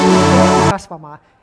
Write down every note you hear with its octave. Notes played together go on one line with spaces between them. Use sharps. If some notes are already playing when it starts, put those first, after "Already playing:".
Already playing: F#2 D3 F#3 A4
E4